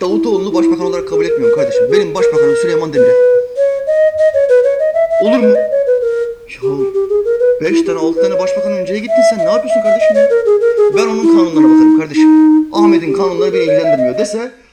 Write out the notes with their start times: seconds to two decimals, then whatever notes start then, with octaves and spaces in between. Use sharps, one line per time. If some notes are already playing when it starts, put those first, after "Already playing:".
0.10 E4
0.30 G4
0.51 E4
0.81 G4
1.11 G#4
1.27 A#4
1.43 A#4
1.58 C#5
1.73 B4
1.89 G#4
2.19 A#4
2.35 A#4
2.95 B4
3.57 C#5
3.87 D#5
4.18 D#5
4.34 C#5
4.49 B4
4.64 C#5
4.79 D#5
4.94 E5
5.10 E5
5.25 D#5
5.41 B4
5.55 D#5
5.71 C#5
5.87 B4
6.01 A#4
6.63 G4
6.78 G4
6.94 G4
7.09 G#4
7.25 A#4
7.40 B4
7.70 E4
7.85 G4
8.00 E4
8.16 B4
8.32 C#5
9.09 E5
9.39 E5
9.43 D#5
9.69 E5
9.84 E5
10.00 D#5
10.15 C#5
10.30 A#4
10.46 G#4
10.61 A#4
10.77 G#4
10.92 G4
11.22 E4
11.53 D#4
12.15 D#4
12.75 E4
13.07 G4
13.37 G#4
13.52 A#4
13.67 C#5
13.83 E5
13.98 D#5
14.13 D#5